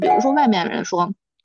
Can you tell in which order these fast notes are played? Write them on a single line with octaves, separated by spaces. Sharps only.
D#5 F#5 G#5